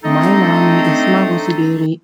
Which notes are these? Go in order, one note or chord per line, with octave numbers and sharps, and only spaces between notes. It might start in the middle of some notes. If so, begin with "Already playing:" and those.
A3 C4 D4 D#4 A4 D#5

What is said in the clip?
Mein Name ist Maro Sideri.